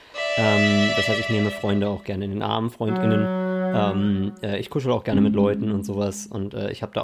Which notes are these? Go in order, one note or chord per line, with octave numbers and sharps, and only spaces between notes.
D5 E5
F#3
G#3 B3 C#4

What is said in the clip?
Ähm, das heißt, ich nehme Freunde auch gerne in den Arm, FreundInnen. Ähm, äh, ich kuschel auch gerne mit Leuten und sowas und äh, ich habe da